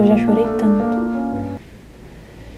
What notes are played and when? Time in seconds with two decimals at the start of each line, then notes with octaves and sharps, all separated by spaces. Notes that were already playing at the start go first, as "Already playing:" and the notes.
Already playing: A#2
0.10 A#3
0.28 D4
0.45 A3
0.62 D4
0.80 A#3
0.97 F4
1.15 C#4
1.32 G2